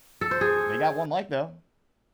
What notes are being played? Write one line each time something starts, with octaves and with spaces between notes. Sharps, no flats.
A4
C5
G#4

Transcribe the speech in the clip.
They got one like though.